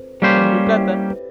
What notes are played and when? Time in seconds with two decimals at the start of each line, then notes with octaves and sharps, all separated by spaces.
0.22 G3 A#3 C#4 G4 C5